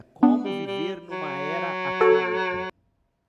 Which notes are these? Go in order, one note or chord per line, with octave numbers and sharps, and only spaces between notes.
B3 D4
G3
G3
F#3
F#4 A4